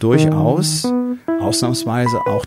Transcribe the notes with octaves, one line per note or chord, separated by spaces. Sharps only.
D#3
B3
E4
B5
B4